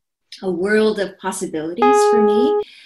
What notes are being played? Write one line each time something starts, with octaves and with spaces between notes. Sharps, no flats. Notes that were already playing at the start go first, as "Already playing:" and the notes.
G#4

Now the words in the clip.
a world of possibilities for me